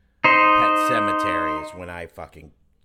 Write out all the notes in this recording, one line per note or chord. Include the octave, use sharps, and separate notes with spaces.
D#4 C5